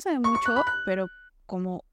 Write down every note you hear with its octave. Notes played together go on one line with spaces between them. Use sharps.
C#6
C#6
F#6
B5
F#6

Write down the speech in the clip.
sabe mucho, pero como